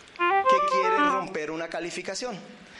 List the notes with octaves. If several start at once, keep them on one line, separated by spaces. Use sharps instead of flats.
F4
G4
C5
D5
C5
A4
D4
C4